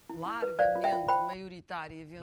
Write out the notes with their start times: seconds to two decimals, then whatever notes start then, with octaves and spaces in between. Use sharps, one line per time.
0.10 E4
0.26 E4
0.42 B4
0.59 C5 D5 F5
0.75 F4
0.84 E5 G5
0.92 F4
1.08 C5 G5 B5